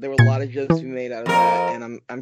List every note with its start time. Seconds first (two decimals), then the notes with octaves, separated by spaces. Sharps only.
0.18 A#2 G#6 C#7
0.70 E3
1.26 F2 A#4